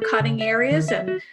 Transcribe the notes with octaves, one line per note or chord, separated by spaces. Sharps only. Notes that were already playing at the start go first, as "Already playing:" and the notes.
A4
C#3
E5
D#3
E5
F#4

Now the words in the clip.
cutting areas and